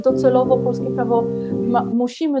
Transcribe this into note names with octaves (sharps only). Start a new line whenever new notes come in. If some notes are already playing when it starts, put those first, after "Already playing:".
Already playing: D5
C3 G3 C4
C3 G3 C4 A#4
C3 G3 C4
C3 G3 C4 A#4
A#2 G3 C4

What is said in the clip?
docelowo polskie prawo ma, musimy